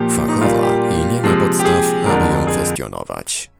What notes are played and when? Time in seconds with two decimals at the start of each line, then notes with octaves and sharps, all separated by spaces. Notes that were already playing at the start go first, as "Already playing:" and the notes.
Already playing: A#2 F3 A#3 G4
0.28 D#4
0.41 A#2 G3 A#3 F4
0.62 G4
1.24 C3 F3 G#3
1.59 G4
1.65 G#4
2.06 F2 D3 G#3 A#4
2.47 G#4